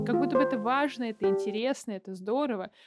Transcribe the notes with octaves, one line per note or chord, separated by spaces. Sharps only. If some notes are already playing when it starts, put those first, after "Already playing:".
Already playing: D#3 G#3 C4
F4
C5
G4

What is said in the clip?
Как будто бы это важно, это интересно, это здорово,